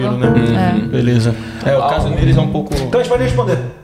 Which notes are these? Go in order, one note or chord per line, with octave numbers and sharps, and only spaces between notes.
D2 A2 A3 A#3 E4 F#6
G2 C#3
C3 E3
G3
E3
C2
B2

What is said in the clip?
tranquilo, né? É. Beleza. É, o Ah, caso deles é um pouco. Então a gente pode responder.